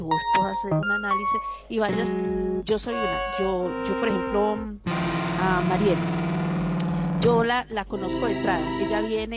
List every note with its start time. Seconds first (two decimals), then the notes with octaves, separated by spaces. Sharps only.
0.11 A#5
0.71 D#3
0.83 F6
1.11 C#6
1.88 F#3 G#3
2.91 C#5 F#5
3.63 C4 A#4
4.87 D#3 F3
7.90 G#1 C3 E4 A#5 B5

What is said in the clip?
vos puedas hacer un análisis y vayas. Yo soy una, yo, yo por ejemplo, mm, a Mariel, yo la, la conozco de entrada. Ella viene,